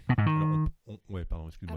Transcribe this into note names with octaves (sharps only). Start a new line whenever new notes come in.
B2
G#2
D#3